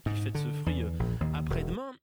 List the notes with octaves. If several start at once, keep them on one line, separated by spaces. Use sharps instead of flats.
G#2
D3
E2
A#1
D#2
E1